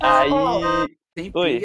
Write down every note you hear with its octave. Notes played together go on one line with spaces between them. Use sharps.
D#4 C5 D#5
D#4 C5 D#5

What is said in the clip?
Aí. Oh, tem Oi.